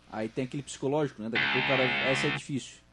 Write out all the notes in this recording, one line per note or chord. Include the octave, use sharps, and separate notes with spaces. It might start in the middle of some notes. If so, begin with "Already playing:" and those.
C#2